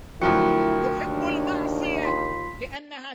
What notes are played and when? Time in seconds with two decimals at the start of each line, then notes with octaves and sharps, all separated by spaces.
0.21 D2 F3 F#3 E4 A#4 G5 C#6 C#7
1.03 D#2 D4
2.03 F4 C6 B6